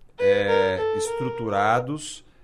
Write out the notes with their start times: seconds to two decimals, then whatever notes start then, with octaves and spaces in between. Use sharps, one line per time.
0.19 B4
0.48 A#4
0.77 A4
1.06 A#4
1.50 A#4